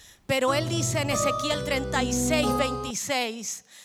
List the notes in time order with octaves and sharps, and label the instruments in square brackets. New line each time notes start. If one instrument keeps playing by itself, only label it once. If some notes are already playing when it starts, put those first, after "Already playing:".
[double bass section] G#1 B2 [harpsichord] E4
[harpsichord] D5 D#5
[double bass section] C2 [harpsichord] B4
[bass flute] B3
[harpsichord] G#4 C5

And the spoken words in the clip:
Pero Él dice en Ezequiel 36, 26,